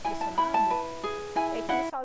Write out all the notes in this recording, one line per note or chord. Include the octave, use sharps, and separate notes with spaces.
E4 G#5
A5
E4 B5
A5
B4
G#4
E4 G#5
E4 F#5